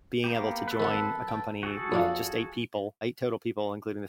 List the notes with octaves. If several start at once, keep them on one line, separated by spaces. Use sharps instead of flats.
A#3 B3 G4
A4 B4
D#3 C4 F#5
G5
F#4 G#4 A4
F2 D4 F5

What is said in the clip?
Being able to join a company with just eight people, eight total people, including the